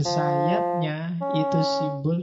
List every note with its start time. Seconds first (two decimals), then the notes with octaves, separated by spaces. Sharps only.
0.05 F3
1.21 C#4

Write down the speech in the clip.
sayapnya itu simbol